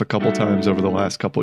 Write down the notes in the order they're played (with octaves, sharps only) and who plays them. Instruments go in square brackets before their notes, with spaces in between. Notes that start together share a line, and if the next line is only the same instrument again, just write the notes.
[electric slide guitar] G3 A3 D#4 F#4 A4 E5